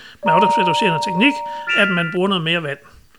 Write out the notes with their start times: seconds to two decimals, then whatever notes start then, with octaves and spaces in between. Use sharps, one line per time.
0.23 D5 A#5
1.67 F6 A6 B6 D7 E7 F7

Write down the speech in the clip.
med afdriftsreducerende teknik, at man bruger noget mere vand.